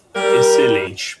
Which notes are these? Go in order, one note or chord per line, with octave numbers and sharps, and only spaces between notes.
G3 A#4